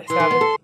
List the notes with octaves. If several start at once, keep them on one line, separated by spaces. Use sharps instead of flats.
E3 C6
D#3
B3
A4